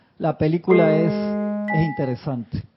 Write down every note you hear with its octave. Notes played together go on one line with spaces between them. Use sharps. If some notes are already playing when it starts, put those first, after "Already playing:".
G#3 G4 A4 C7
G#5 B6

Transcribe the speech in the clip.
la película es, es interesante.